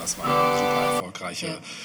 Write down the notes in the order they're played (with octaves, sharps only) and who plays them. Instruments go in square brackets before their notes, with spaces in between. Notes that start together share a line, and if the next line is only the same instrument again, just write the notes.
[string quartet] D3 B3 G4 D5 [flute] D6 E6